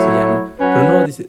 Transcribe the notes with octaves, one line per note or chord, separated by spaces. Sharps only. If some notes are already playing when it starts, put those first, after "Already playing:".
Already playing: F#3 A3 E4 C#5
F#3 C#4 F#4 B4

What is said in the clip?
sí. Y ya no. Pero no, dice,